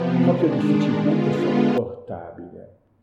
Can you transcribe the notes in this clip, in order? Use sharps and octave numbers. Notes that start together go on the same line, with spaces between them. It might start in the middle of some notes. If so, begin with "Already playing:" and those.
Already playing: C3 F3 B3
D#3 G#3 D4
D3 G#3 B3 F4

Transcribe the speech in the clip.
proprio difficilmente sopportabile